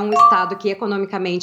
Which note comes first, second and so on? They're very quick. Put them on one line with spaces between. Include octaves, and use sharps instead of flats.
F5 C#6 D6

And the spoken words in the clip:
um estado que economicamente